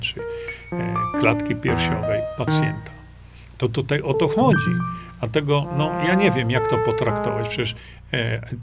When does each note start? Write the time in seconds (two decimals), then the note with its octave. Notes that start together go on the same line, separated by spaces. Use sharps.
0.19 A#4
0.48 C#7
0.72 F3
0.96 D6
1.14 D4
1.68 E2
2.03 D#5
2.47 D#3
2.62 A#6
4.14 A4
4.40 G#2 B2 D3 D#3
4.53 D6 G6
4.67 B2 F3
4.80 D6
5.64 F3
6.55 A4
7.08 G#3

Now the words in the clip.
czy e, klatki piersiowej pacjenta. To tutaj o to chodzi. Dlatego, no, ja nie wiem, jak to potraktować. Przecież